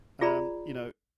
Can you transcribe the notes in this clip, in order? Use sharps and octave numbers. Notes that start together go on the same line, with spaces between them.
F4 G#4 D5 A#5 B5